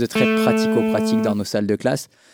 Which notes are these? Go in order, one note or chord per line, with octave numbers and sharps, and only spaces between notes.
A3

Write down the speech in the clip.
de très pratico-pratique dans nos salles de classe.